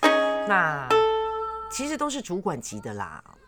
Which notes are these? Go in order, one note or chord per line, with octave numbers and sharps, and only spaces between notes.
C#4 D#4 G#4
A4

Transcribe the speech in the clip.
那其实都是主管级的啦。